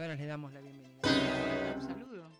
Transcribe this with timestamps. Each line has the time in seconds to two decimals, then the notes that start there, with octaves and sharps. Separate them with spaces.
1.04 C#2 F#2 C3 D#4 B4